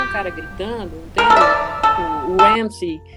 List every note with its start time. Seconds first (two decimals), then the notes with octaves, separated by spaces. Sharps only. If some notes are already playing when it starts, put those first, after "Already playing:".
Already playing: G4
1.18 A#4
1.30 A4
1.36 E5
1.41 D5
1.83 A4
2.39 A4